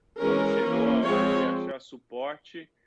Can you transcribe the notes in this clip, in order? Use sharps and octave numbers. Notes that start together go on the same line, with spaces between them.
E3 G#3 C#4 A#4
E3 A#3 C#4
F3 G#3 C4 C#5